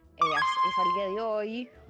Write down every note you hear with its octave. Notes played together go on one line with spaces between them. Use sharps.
D6
C#6
D#6
G#6
C6